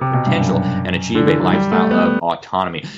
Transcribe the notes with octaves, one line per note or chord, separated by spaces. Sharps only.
C3
B2
G2
F#2
D3
E3
F#3
G3
A3
B3